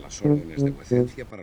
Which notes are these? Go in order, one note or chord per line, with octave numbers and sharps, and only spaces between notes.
D3
C#3
B2